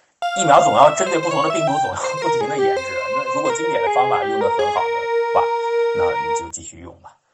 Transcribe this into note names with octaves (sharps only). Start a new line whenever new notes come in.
F5
F5
E5
C5
C5
C#5
E5
G5
C5
C5
A#4
G#4
G4
C5
C5
A#4
G#4
G4
A#4
G#4
A#4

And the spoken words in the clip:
疫苗总要针对不同的病毒，总要 不停的研制。那如果经典的方法用的很好的话，那你就继续用吧。